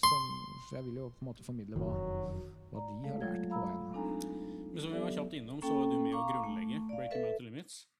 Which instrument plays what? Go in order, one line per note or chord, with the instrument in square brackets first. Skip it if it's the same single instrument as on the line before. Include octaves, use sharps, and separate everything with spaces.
[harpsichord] C6
[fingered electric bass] F1 F#2 D#3 [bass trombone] F#3
[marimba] D5 A#5
G#3 A3 A4 F5
F#3 F4 C#5 G#6
F5 A#5 B5 E6
C4 D4 D#4 A4 G#5 A#5
F#3 B3 G4 A4 D5 E5
[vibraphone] A#3 C#4 A4 G5
F5 A#5 C#6 D6
A3
D5 F5
A4 B4 E5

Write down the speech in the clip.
Som, så jeg vil jo på en måte formidle hva, hva de har lært på veien. Men som vi var kjapt innom, så var du med å grunnlegge Breaking Mountain Limits.